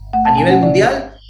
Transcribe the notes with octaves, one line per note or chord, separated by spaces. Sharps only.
A3 F#5
A5
B2
G#5
C#4
F#5
C#3 D5